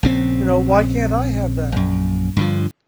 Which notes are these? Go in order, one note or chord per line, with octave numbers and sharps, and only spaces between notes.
A#1 C#3 C4
A#1 F#2
G2 D3 F3